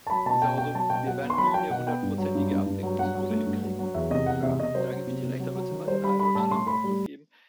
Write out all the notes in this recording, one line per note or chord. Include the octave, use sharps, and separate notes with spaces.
A5
F#3 B5
B2 A5
B2 G5
B2 G5
F#3 A5
B2 G5
F#3 F#5
B3
C6
F#3 B5
A5
F#3 G5
B2 F#5
B3 G5
G2
F#3
G2
G2
G2
F#3
G2 F#5
F#3
A3
G2
F#3
F#3
E2 E5
C3 D#5
E2 F#5
C3 E5
C3 D#5
F#3 C5
F#3
C3
C3
F#3
F#3
D#3
G3 C5
G3 B5
G3 B5
A2 A5
A2 C6
A2 B5
G3